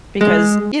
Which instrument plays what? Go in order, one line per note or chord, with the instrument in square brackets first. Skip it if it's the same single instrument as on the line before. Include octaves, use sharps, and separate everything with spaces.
[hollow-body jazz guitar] G#3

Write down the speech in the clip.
because you